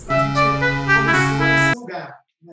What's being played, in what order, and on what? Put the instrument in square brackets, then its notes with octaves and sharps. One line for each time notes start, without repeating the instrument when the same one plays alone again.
[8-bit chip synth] C#3 [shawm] E5
[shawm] D5
B4
G4
E4
[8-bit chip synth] C#3 [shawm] F#4
[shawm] E4